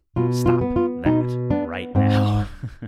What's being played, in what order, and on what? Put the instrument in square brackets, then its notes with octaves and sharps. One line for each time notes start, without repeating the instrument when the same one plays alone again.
[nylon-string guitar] B2 F4
F4
B3
F4
B2 D#4
B3 D4
G#2 C4